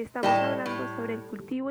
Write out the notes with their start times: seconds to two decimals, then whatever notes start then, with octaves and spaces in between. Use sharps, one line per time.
0.23 A2 G3 D#5 A5
0.66 A2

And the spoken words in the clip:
estamos hablando sobre el cultivo